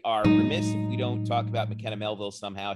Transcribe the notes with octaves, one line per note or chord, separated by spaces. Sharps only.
A2 F#3 G#3 D#4